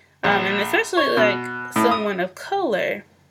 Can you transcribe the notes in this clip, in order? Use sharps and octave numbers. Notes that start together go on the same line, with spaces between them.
A#1
C#5
B2
A2
D#6